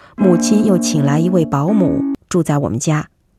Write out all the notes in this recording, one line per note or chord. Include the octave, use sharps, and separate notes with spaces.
A#3 D4 G4 C5 E5
C#4 E4 G4